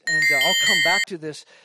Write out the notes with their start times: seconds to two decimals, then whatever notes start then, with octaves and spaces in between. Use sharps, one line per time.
0.07 A#6
0.22 C7
0.41 G7
0.67 B6